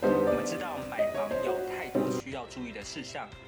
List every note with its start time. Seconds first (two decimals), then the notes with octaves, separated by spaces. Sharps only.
0.03 D3 G3 B3 D#4 C5
0.27 D5
0.99 D#5
1.15 C#5
1.31 C5
1.47 F#4
1.95 B2 G3 C4 D#4